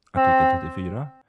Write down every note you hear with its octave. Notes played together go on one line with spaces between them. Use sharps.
C4